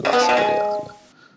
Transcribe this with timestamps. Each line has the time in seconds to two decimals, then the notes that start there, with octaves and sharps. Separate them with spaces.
0.05 C#3
0.13 B3
0.21 F3
0.29 B2
0.37 G#3